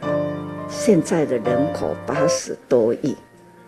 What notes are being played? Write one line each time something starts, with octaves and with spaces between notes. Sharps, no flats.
G2 D3 F3 D5
D5
G2 F3 D5 F5
C5 E5